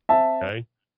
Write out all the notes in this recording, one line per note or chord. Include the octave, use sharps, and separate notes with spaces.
C4 E5 A5